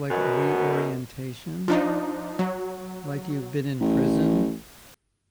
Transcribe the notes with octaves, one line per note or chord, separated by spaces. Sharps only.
F#2 B2
F3 D4 D#4
F#3
A1